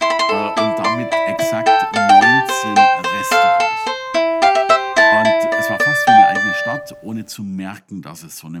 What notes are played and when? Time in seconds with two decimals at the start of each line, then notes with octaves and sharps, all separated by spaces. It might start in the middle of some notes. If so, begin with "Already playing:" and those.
0.01 E4 C6
0.10 B5
0.19 C6
0.29 A4
0.57 E4 D6
0.84 D5 C6
1.12 E4 B5
1.39 E4
1.66 A4 G5
1.94 A4 F5
2.09 G5
2.21 G4 A5
2.49 C5
2.76 C5 G5
3.04 C5
3.31 A4 F5
3.60 A4
3.87 C5
4.14 E4
4.42 G4 F5
4.55 E5
4.69 C5 E5
4.96 E4 A5
5.25 E4
5.52 D5
5.80 D5
6.07 D5 G5
6.35 D5